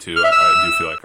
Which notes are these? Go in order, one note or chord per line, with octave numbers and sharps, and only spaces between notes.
F6
E5
E6